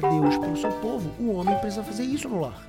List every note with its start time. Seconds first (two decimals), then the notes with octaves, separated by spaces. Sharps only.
0.03 G4 F#5 B5
0.22 D4 F4 B4 G5 A#5
0.43 D5
0.64 B4 D#5 A#5
1.47 C#5 G5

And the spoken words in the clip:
Deus pelo seu povo. O homem precisa fazer isso no lar.